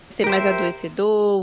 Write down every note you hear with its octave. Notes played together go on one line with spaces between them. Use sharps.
G4 A#4 C5 E5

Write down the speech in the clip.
ser mais adoecedor,